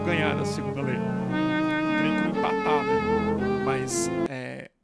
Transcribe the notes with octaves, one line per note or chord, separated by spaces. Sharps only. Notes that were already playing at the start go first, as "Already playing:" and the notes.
Already playing: G2 D3 F#3 G#3
C3 D#3 F#3 A3
D#4
D3 G3 A#3 C#4
A4
E2 C3 D#3 G#3
G4
A2 E3 A3 C4 F4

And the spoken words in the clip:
ganhar da segunda lei. Não tem nem como empatar, né? Mas é,